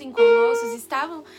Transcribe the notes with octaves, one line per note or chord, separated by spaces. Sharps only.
A#4